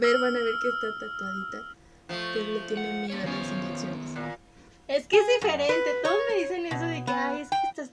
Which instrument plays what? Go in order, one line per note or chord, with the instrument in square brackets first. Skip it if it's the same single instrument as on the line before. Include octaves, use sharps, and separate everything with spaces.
[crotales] E6 F6
[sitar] F3 A3
[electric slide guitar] F#5
A#3 C#4 C#5
[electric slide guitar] D#3 B3 [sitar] F3 C#4
[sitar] A#2
[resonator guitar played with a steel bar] G#4
F#2
B4
C#5
B2
B3
G5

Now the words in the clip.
ver van a ver que está tatuadita, pero le tiene miedo a las inyecciones. Es que es diferente. Todos me dicen eso de que, ay, es que estás